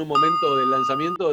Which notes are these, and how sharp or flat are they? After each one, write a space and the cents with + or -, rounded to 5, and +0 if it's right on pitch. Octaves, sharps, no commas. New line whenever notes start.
D#6 -20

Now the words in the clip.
un momento del lanzamiento